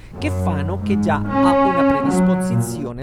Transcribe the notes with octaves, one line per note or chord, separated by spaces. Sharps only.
F#2
G#2
C#4
F#3
A#2